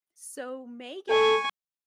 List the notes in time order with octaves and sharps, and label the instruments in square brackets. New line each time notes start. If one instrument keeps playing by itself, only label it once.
[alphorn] A4 [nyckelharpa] G#5 C#6